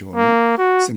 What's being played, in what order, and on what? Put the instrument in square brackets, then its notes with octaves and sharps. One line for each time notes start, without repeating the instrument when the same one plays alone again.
[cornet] A#3
F#4